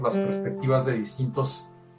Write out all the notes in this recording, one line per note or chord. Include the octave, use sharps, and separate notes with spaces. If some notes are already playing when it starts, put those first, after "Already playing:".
G3